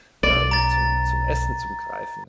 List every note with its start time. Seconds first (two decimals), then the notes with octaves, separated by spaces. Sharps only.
0.23 B1 D5
0.51 A#5 A6